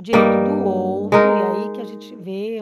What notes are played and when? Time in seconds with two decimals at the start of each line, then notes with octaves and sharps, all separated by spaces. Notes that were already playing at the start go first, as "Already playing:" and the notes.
0.13 G2 G3 A#3 D#4
1.12 G#3 D#4 A#4